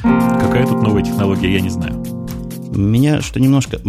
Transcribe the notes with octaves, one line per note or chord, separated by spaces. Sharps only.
C3 F3 A#3